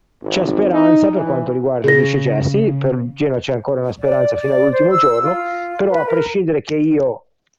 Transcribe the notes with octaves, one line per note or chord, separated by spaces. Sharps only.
G#1
D#4
E3
C#3 G#4 A#6
D5
D5
C5
E6
F4
B4
A#4